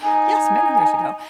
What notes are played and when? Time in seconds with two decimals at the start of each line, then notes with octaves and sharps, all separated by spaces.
0.01 D#4 G#5